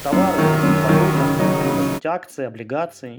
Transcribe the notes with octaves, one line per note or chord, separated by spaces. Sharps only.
F#2
D#3 F#3
F#2
D#3 F#3
C#3
F#3 D#4
C#3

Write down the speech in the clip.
товар, это может быть валюта, это может быть акции, облигации.